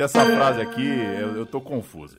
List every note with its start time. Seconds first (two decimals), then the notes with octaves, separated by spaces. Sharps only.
0.15 A#3 G6